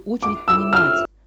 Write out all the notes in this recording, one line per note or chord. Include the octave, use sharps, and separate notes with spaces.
D6
E6
F6